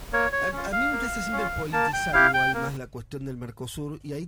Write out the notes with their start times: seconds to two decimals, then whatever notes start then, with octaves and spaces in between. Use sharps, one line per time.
0.12 A#3 C#5
0.33 C#5
0.53 C#4 F4
0.72 F5
0.92 A#3
1.33 C#4 F4
1.73 A#3 A5
1.93 G5
2.13 E4 G4 F5
2.34 G5
2.54 A#3